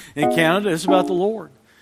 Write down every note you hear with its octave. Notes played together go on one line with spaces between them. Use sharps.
B3 F4 G#4 D#5 F#5
D4 F4 G#4 F5 G#5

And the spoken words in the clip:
in Canada. It's about the Lord